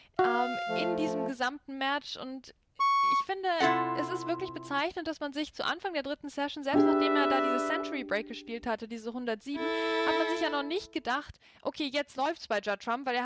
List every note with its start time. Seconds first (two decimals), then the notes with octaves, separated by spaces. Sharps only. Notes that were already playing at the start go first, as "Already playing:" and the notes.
0.19 F#4 F5
0.68 F3 A3
2.80 C#6
3.60 C3 E4 F4 A4 F#5
6.73 D4 G4 G#4 B4 D5 E5
9.56 E4 A4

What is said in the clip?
ähm, in diesem gesamten Match und ich finde, es ist wirklich bezeichnend, dass man sich zu Anfang der dritten Session, selbst nachdem er da diese Century Break gespielt hatte, diese 107, hat man sich ja noch nicht gedacht, okay, jetzt läuft's bei Judd Trump, weil er